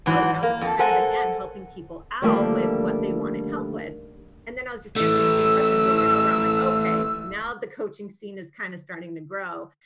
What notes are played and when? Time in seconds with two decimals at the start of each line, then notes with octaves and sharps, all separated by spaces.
0.06 G#2 E3 F#3
0.43 A#3
0.61 F2 A4
0.79 A4 A#4 C5 F#5 G#5
2.22 D3 D#3 F3 G3 A3 A#3
4.96 E3 A3 E6